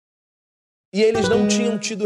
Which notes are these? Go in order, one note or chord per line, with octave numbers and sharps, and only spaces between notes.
G4
B4
G#3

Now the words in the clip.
e eles não tinham tido